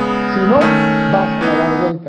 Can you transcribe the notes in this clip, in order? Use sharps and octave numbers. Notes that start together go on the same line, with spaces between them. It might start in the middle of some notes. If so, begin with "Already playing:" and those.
Already playing: C#3 G#3 B3
D#3 A3 C#4
E3 B3 D#4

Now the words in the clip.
Si no, vas a dar vuelta